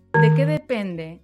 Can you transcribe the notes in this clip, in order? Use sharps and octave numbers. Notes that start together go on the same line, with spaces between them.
D#3